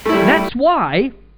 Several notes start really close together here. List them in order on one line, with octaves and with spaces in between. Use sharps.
A3 E4 G3